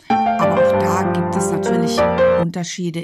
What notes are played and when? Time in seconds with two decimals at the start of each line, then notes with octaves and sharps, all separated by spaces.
0.10 A3 G5
0.26 F5
0.41 G2 D5
0.57 C5
0.73 G2
1.05 F3
1.35 G3
1.66 A#3
1.98 F2 D5
2.18 C5